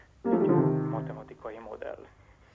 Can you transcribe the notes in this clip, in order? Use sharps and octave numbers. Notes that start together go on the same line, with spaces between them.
G3 A#3
F3 A3
D#3 G3
D3 F3
C3 D#3